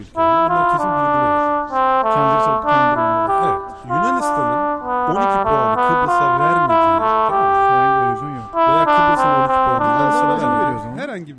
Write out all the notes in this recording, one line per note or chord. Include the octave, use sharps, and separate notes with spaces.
E4
F4
D4
C4
A3
D4
E4
G4
F4
D4
B3
G3
A3
B3
F4
F4
E4
A3
G4
E4
D4
C4
C4
D4
D4